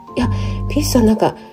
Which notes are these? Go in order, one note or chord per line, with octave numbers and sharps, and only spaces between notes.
F#1 G2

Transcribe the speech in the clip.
いや、ピースさんなんか